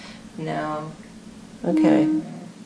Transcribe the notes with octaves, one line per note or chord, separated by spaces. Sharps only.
D#4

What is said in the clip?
No, Okay.